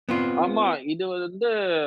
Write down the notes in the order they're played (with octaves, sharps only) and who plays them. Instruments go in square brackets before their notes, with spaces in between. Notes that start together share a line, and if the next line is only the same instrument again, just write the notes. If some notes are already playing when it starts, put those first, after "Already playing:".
[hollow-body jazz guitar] B3 C4 F4